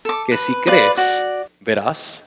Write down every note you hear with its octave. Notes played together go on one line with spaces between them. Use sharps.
A4 D6
B4
B4 D5 F5
F#4 D5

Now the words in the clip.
que si crees verás